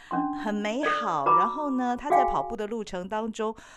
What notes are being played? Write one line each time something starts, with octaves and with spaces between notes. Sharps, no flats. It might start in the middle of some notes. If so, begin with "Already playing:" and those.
C#4 D4 C6
A4 D5
F#4 B4 A#5 B5 D6
F#4 G#4 F5 G5 G#5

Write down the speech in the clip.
很美好，然后呢，他在跑步的路程当中，